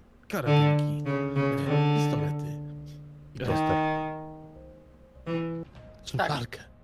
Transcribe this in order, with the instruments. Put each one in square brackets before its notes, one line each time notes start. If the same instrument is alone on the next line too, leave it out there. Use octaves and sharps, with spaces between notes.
[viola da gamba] D3
C#3
C#3
D3
D#3
E3